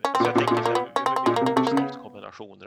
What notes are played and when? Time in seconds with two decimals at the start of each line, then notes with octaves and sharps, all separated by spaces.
0.05 C#4
0.15 C4
0.20 A#2
0.25 B3
0.35 A#2
0.38 G3
0.48 A#2 G#3
0.57 A3
0.66 A#3
0.75 B3
0.96 C#4
1.06 C4
1.16 C4
1.26 A#2 G#3
1.36 A#3
1.41 C3
1.46 A#3
1.56 C3 A3
1.67 A#3
1.71 C#3
1.77 B3